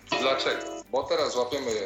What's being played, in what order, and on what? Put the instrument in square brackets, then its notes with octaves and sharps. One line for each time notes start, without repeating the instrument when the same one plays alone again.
[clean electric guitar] E4 F#4 G#4 D5 E5 F5